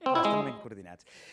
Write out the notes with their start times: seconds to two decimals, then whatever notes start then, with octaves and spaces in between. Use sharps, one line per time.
0.06 C4
0.15 E4
0.25 G#3